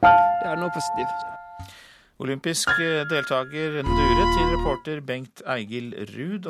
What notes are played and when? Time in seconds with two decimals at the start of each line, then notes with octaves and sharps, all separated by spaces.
0.03 F5 A5 F6
2.67 F6 G#6 A6
3.86 D#1 F4 B5